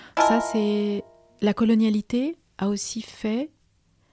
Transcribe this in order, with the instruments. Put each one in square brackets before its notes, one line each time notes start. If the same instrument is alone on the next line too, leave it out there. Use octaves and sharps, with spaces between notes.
[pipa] E4 F4 A#4 [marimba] D#5 G#5 A5